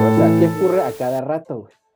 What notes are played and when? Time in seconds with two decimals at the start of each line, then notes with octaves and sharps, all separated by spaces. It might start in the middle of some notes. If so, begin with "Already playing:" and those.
Already playing: A2 A4
0.17 E3